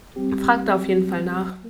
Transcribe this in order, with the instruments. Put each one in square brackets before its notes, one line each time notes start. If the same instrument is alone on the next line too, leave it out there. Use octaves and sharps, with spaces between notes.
[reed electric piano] G3 C4 G4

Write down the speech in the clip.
fragt da auf jeden Fall nach.